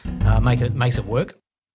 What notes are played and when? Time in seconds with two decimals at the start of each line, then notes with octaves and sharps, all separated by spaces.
0.05 F3 B3
0.21 G1
0.44 B2 E4
0.57 G#2 D#3
0.94 A#3
1.11 C4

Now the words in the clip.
uh, make it makes it work.